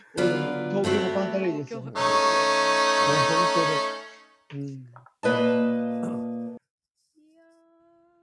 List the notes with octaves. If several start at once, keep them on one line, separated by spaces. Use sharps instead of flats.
D3 F#3 B3 F4 B4 D5
A3 B3 C4 F#4 G4
A3 C#4 D#4
A#2 A#3 B4 D#5 A5